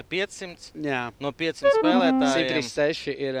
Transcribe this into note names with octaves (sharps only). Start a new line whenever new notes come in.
C#5
A4
D#4
B3
C4